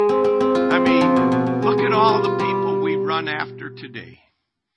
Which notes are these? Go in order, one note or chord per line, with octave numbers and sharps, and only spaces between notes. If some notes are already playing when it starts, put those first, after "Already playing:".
Already playing: G#3
C4
C4
C4
F4
C4
C4
F3
B2
B2
B2
G#3
G3
G3
F4
F4
G3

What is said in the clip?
I mean, look at all the people we run after today.